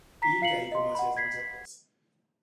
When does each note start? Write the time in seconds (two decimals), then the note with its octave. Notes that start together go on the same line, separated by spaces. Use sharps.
0.22 A#5 B6 C7
0.41 F4 F5 C7 C#7 F#7
0.72 D#5 C6
0.95 F#5 B5
1.17 G#6 B6 C7